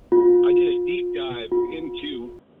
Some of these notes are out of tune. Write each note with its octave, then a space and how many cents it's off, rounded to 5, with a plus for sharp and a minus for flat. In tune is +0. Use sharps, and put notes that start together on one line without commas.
F4 +30
F4 +40